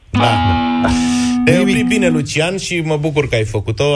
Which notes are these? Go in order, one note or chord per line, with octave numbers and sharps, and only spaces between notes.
B3 G#5